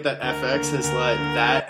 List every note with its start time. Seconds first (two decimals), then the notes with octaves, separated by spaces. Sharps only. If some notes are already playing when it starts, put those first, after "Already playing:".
0.23 D2 A#4
0.53 D3 A#3
0.83 D2 A#4
1.15 D3 A#3